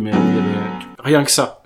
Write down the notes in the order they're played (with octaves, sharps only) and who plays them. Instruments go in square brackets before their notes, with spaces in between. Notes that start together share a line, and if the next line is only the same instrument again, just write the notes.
[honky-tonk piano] D3 F#3 B3 C#4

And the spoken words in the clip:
mais où il y avait rien que ça.